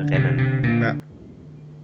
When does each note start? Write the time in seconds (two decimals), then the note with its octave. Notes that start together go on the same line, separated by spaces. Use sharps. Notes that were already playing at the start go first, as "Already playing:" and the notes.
Already playing: D3
0.14 C3
0.38 C3
0.63 A#2